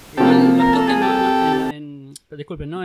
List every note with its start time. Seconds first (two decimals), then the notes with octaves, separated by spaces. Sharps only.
0.17 C3 F3 A#3 G4 A4
0.60 A#4
0.73 A4
0.88 G#4
1.02 G4 A4